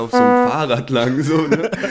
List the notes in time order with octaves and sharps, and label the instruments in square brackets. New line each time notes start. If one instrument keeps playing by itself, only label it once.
[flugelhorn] B3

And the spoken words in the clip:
auf so einem Fahrrad lang so, ne?